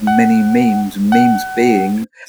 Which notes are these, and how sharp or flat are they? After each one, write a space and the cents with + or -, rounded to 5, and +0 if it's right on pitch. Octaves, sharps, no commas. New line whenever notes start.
F#5 +20
F#5 +30